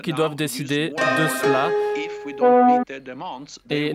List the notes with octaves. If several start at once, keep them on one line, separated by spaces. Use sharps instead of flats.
C4 D#5
G#4
B3